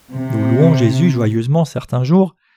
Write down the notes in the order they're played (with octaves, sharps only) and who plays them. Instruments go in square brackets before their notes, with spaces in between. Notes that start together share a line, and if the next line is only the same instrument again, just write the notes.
[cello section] C3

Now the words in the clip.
Nous louons Jésus joyeusement certains jours,